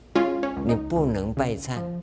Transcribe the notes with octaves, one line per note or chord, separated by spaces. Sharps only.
G#3 C#4 F4
C#4
C#2
D#4
C#2
C#3
F3